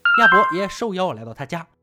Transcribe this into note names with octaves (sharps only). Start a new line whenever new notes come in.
F6
E6
G6
C6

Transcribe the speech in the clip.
亚伯也受邀来到他家。